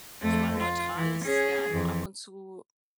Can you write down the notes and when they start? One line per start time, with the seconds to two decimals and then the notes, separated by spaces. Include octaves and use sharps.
0.22 F2 A3
0.61 F4
0.96 E3
1.25 C#4 G#4
1.70 F2 E3